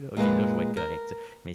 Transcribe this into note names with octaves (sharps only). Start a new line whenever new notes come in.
A#2 G#3 A#3 B4
A#4